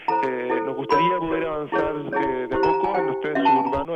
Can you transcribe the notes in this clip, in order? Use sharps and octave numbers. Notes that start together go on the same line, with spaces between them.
E4 A4 C5 A#5
E4 A4 C5
F#4 A#4 C#5 B5
F#4 A#4 C#5
E4 G#4 C#5
E4 G#4 C#5
E4 G4 C5
A#5
A#5
G#5
E4 G4 C5 G5
C#4 F#4 B4 E5
A5
G#5
A#5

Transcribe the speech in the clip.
Eh, nos gustaría poder avanzar eh, de a poco en los trenes suburbanos.